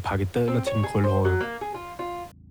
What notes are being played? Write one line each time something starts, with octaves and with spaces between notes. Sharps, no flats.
C4
C#5
G#4
C5
F#3
A#3
G#4
F4
F4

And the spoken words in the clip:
pakke dadler til den krølhårede.